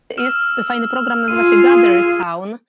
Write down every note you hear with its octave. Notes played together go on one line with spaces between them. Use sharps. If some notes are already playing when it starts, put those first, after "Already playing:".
E6 F6 E7
F4 G#4 D#7